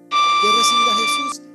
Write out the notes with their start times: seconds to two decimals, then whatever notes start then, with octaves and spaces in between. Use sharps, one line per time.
0.13 D6